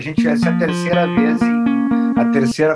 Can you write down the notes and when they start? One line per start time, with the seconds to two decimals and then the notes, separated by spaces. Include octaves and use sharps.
0.18 A#3
0.42 F3
0.68 F3
0.93 F3
1.17 A#3
1.41 A#3
1.66 C#4
1.91 A#3
2.17 A#3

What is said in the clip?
gente essa é a terceira vez em a terceira